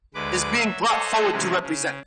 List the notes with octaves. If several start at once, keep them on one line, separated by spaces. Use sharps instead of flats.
D2 G#3 B4 D6
F#3 E5
A4 C5 C#5 D#5 F#5
C3 D#3 E3 F#3 G#3 C#4
C#3